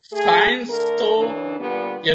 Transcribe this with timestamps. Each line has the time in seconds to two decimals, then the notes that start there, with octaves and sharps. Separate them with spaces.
0.12 A3 G#4
0.68 D3 A3 A#4
1.16 F#2 C#3 E3 D4
1.59 A#2 D3 G3 B3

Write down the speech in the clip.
साइंस हो, या